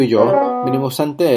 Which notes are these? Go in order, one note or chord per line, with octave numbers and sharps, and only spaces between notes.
A#2
G3
C#4
B3